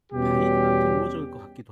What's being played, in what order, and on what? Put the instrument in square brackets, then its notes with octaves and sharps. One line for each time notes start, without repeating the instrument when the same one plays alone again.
[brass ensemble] E2 B2 G3 C#4 G4